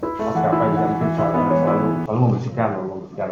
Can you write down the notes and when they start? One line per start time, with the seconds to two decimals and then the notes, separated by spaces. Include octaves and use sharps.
0.03 E4 B4
0.19 A3 E5
0.35 E3 F#5
0.52 E4 E5
0.68 E3
0.77 F#5
0.85 E3
1.01 E3 E5
1.17 E4 E5
1.34 B3 B4
1.50 E3 C#5
1.67 E4
1.83 E3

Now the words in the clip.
maskapai juga mungkin selalu, uh, selalu selalu membersihkan lalu membersihkan.